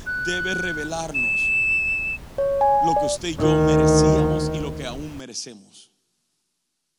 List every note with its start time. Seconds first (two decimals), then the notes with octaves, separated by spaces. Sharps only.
0.06 F#6
1.15 E7
2.38 C#5
2.61 G#5
2.96 D5
3.35 D2 D#3